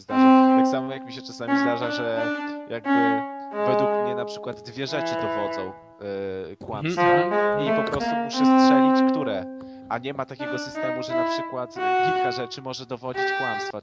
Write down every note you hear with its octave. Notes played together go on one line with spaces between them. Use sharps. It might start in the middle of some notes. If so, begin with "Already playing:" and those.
C4
C#4
D4
D4
C#4
G#3
E3
F3
G#3
A3
A#3
C4
D4
D#4
E4
F#4
G4